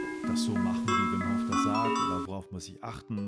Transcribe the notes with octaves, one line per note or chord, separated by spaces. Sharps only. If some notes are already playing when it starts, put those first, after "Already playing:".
Already playing: D#4 F#4
A#3
A#3
F#4 C#6 E6
A#3
C#4 C#6 E6
B5 D#6
G#4
C#6 E6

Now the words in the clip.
das so machen, wie Wim Hof das sagt? Oder worauf muss ich achten?